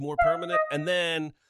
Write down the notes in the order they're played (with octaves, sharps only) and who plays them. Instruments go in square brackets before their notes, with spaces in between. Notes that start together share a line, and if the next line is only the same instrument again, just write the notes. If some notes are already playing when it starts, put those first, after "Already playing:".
[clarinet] F5
E5
D#5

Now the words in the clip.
more permanent, and then